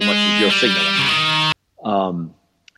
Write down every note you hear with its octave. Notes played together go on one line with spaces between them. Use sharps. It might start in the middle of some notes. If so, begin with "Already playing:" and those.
Already playing: G#3
G3
C#3
D#3